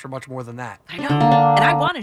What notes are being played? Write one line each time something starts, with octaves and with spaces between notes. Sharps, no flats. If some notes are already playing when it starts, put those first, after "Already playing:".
D4
D3
A#3
D4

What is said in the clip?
for much more than that. I know. And I wanted